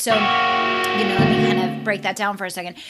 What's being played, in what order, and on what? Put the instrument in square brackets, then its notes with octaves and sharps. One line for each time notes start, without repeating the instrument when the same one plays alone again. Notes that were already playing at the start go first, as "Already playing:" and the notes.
[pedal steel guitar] A#3 C#5 E5 [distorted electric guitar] F#4 G4
[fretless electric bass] D3 A3 C4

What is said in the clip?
So, you know, let me kind of break that down for a second.